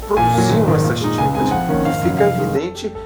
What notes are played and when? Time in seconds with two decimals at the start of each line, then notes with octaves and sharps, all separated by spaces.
0.17 A#2 G#5
0.34 F#3 A#3
0.50 G#1
0.68 G#2 D#3
0.84 A#2
1.01 G#3 D#4
1.18 C#2 G#5
1.35 C#3 G#3 C4 D#4 G#5
1.51 F2 F#5
1.68 D#3 A#3 C#4
1.85 G#1 F5
2.03 F#2 C#3 F#3
2.18 F1 F5
2.37 D#3 G#3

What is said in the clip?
produziam essas tintas? E fica evidente